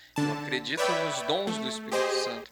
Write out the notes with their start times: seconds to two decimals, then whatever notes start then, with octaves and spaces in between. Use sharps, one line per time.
0.16 D3 A5
0.77 B4 C#5 D5 E5 G5 B5
1.47 A3
1.92 G4 G#4 C5 D#5